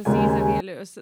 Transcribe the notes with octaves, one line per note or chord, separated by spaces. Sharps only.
D#2 C#3 G#3 G#5
G#5